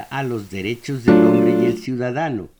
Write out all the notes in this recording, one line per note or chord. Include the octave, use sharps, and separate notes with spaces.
F#3 A3 D4 F4